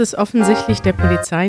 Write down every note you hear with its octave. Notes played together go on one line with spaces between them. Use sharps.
C#4 G4 A#4 F5
G#2
G2
F2 F4 C5 D#5